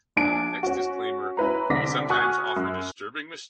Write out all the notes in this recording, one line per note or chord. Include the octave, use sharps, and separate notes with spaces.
A#1 D4 G#5 D7
C#4 F#4
C#4 E4 B4 A#5
C2 D3 D5 D6 A#6 B6
F#4 G#5 C#6 D#6 F6 F#6
F#2